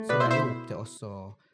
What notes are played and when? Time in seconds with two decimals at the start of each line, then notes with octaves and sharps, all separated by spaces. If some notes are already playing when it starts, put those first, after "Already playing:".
Already playing: A3
0.09 B2 B4 D5
0.20 C5 E5
0.25 E4
0.30 C5 E5